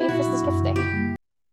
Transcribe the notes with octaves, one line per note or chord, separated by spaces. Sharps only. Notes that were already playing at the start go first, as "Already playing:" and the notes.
Already playing: E4
A#2 F#4
F#3 B3 D4
F#2
C#3 E3
D3 G4
G3 A#3